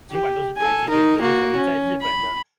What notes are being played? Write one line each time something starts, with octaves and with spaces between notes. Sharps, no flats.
G4
A4 G#5
D#4 A#4
A#3 F#4
C#4
B5